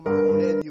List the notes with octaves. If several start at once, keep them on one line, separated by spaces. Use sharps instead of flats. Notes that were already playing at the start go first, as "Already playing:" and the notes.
G2 A#4
G2